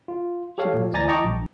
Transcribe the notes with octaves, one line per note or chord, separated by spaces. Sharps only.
F4
G4 A4 C#5 F5
A#2
D2 D5 G#5 A#5 A6 A#6
D#5 G5 A5 A#5 C#6 D6
A#1